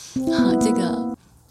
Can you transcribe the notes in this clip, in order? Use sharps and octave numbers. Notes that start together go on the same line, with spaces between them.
C4
E4
B3
E4
A#3